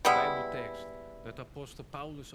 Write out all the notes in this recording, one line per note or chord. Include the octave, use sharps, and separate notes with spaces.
G3 G#3 B3 E4